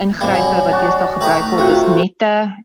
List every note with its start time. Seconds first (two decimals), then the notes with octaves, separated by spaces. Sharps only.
0.21 F2 G3 A#3
0.34 F#3 G#5
0.71 D4 F#4 A5
1.21 D#3 A3 B4 A#5 D#6
1.58 C3 A3 F4 F#4 C5 F5 F#5